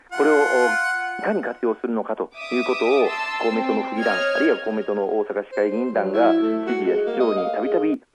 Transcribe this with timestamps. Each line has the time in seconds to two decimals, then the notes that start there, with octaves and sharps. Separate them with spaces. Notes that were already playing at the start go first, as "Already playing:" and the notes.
0.12 F4 F#5
2.36 E5 D6 D#6
3.06 A5 C6 E6
3.51 C4
3.98 C#5 D#5 F6 G#6
5.52 C5
5.93 F#3
6.14 E4
6.42 A3
6.67 F#4
6.86 G#3
7.06 A#3
7.20 D#5
7.37 F5
7.61 G#3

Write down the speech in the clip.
これをいかに活用するのかということを公明党の府議団あるいは公明党の大阪市会議員団が知事や市長にたびたび